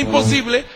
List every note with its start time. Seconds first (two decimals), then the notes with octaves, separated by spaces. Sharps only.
0.02 A2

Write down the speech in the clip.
Imposible,